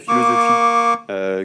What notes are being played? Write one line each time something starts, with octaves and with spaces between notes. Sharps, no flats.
A#3 C#6 D6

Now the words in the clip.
philosophie euh,